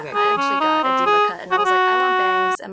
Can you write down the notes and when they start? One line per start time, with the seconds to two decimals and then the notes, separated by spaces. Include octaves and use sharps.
0.15 G#4
0.37 C#4
0.60 D#4
0.83 C4
1.06 G#4
1.51 F#4
1.58 G#4
1.65 F#4